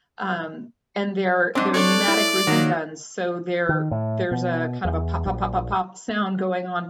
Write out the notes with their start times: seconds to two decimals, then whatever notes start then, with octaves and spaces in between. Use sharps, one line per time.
1.55 G#2 C4 D4
1.74 D4 A4 C#5 D5
2.08 E4
2.47 D#3 F#3 A#3
3.69 D#3
3.91 A2
4.31 B2
4.85 E2
5.26 A#1